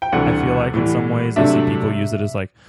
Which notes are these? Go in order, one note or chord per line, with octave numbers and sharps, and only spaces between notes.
G5
D2 C3 E3 G3 D4 D5 F#5
A2 E3 G3
C3 F#3 A3 D4 E5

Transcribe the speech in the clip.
I feel like in some ways I see people use it as like,